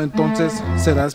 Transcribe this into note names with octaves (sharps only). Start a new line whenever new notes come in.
A3
F2 E5